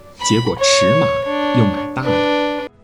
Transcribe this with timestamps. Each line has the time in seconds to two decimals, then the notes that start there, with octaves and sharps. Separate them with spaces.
0.21 B5
0.59 C#5
1.24 D4 C#5
2.04 D4 B4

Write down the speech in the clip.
结果尺码又买大了。